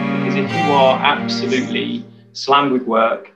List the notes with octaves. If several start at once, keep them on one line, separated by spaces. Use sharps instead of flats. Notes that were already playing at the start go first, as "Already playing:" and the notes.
Already playing: C#3 G3 A#3
A#2 F3 G#3 G4
A#2 G3 A#3